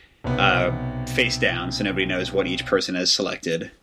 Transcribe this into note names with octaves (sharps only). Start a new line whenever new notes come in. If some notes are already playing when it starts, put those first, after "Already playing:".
B1 C3 B3